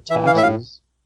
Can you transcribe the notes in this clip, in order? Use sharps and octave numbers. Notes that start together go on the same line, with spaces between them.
E3 E5
F5
A2 E5
F5